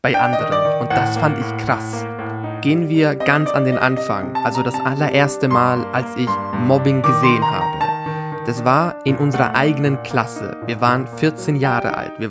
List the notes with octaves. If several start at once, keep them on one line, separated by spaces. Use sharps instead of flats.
D4 G5
D#5
D#3
D5
D#3
A2 F#5
A#3
A2
A2
A#3
A2
D#4
G3
G3
C4 D#5
D#4 D5
G3 D#5
C3 D#5
C3
A5
G3
A#5
C3 A5
G3
D4
G2 C6
A#3
A#3
G2 C6
G2
D4
D#3 D6
C6
D#3
A#5
D#3
A#5
D#3 A5
D#3
D#3
D4
D4
A#2
A3 F#5
D4
A#2
A#3
D#4
A#2
A#2
A#3
F#3
G3 G5
D#4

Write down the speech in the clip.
bei anderen. Und das fand ich krass. Gehen wir ganz an den Anfang, also das allererste Mal, als ich Mobbing gesehen habe. Das war in unserer eigenen Klasse. Wir waren 14 Jahre alt. Wir